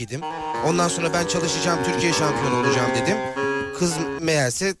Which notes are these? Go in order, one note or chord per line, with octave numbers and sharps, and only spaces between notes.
D#3
E3
D#3
A#2
F2
F#2
G2
F#2
G2
G#2
A#2
B2
C#3
C3
C#3
D3
C#3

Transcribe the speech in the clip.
yedim. Ondan sonra ben çalışacağım Türkiye şampiyonu olacağım dedim. Kız meğerse